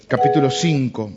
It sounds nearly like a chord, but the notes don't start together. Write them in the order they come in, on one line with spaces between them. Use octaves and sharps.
D#5 B4 F#5 G#4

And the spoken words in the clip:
Capítulo 5.